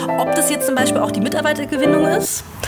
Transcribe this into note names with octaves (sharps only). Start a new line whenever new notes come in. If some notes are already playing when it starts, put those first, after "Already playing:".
Already playing: E3 C4 E4
E5 A5
D5 G5
D5
C5
A2 G3 D4 D5
C5
C3 E3 G3 E4 D5
D5 G5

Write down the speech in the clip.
Ob das jetzt zum Beispiel auch die Mitarbeitergewinnung ist,